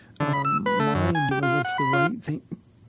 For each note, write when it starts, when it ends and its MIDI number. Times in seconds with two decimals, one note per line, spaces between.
0.20 0.33 50
0.33 0.42 83
0.45 0.58 88
0.66 0.79 71
0.80 0.94 57
0.95 1.10 42
1.15 1.29 80
1.31 1.39 67
1.43 1.62 65
1.65 1.77 78
1.78 1.93 83
1.93 2.07 65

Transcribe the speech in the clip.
um, mind, you know, what's the right thing